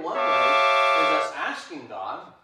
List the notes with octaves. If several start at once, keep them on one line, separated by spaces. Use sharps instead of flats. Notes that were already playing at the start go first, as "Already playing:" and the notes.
G4 C#5 E5 F5 A5 D6